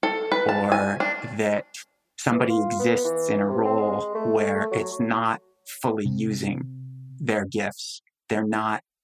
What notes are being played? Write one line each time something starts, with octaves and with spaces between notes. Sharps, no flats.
A4
B4
A5
G#5
D4
E3
F4
B3
E3
C3
C4
G#3
A3
A3
F#3
C3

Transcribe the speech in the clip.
or that somebody exists in a role where it's not fully using their gifts, they're not